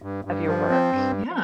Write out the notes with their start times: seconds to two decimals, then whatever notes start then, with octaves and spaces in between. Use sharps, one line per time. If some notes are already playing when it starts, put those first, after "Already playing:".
0.02 G2
0.25 G2
0.47 F3
0.70 C4
0.93 G2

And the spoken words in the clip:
of your work yeah.